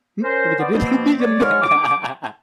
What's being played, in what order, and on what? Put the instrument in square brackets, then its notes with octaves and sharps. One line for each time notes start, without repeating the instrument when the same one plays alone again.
[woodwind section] C#4 A#4 C5
B3 D5
B2 F3 A#3 C4
C#5 D5
G#2 G#3 C#5 F6
D6